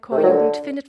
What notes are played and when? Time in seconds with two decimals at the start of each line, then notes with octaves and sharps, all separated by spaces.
0.11 C3
0.17 D#3
0.23 F#3
0.29 D3